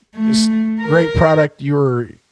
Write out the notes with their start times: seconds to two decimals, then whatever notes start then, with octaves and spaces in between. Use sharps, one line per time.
0.15 A3
0.81 A#4